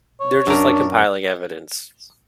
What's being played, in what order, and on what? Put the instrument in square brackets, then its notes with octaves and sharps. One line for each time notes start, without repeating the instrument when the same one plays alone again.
[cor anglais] C#5
[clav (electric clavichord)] F#2 A#4 [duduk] D4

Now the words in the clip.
they're just like compiling evidence,